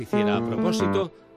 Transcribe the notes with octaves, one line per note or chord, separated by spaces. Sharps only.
G#3
A#2
A3
G2